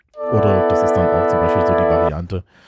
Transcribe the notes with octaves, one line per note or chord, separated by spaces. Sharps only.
B3 E4 A4 D5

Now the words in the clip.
Oder das ist dann auch zum Beispiel so die Variante